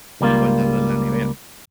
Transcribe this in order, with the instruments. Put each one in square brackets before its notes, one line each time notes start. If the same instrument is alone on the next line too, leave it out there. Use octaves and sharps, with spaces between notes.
[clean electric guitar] C#2 G3 A#3 F4